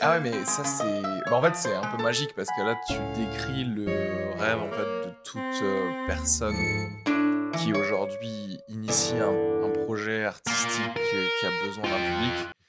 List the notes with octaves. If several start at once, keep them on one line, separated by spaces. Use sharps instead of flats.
A#3
C4
G#3
C#3
D#5
E5
C#5
F3
C5
G#3
A4
F#5 G#5 B5
C#2 A2 A3 C#4 E4 F5
F#2 F3 C#5 D#5
C#3 E3
A#3 C#5
C4
D#2
G#2 F3 A4 C#7
A2 D4
E3
C#5
E2 G2 D3
A#3 F4
A#4
F4 G5